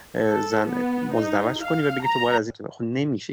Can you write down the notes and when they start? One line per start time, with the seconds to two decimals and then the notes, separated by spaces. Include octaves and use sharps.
0.18 A4
0.69 B3
1.17 D#4
1.60 F5
2.04 A#5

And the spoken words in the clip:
زن مزدوج کنی و بگی تو باید از این خب نمیشه.